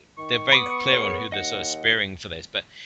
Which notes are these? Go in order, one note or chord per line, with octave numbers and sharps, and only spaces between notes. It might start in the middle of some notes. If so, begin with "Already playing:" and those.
D#3 C#6
B3 B5 D6 D#6
G#4 A#4 C#5
D#2 D#5 F#5